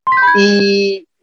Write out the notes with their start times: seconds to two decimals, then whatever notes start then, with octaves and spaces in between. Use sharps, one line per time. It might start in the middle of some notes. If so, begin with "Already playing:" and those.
0.07 C6
0.12 B6
0.17 G6
0.22 B5
0.27 G#6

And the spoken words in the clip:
y,